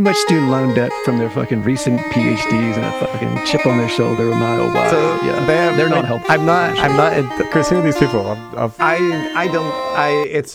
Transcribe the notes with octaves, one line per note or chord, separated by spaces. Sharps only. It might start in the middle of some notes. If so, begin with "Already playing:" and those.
G#4
A#4
C5
A#4
G#4
D4
D#4
D4
D#4
D4
D#4
D#4
C4
C4
C4
D#4
D4
D#4
F4
F4
G#4
G4
F4
G4
G#4
G4
D#4
D4
D4
F4
F4
D#4
C4